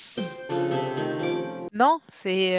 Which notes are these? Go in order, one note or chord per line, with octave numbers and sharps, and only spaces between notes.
C5 G5
C#3 F3 D4 A4
C3 E5
D#3 A3
F3 C#4 D6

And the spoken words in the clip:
Non, c'est.